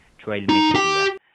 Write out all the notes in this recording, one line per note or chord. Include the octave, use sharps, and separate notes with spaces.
D#4
G4 G5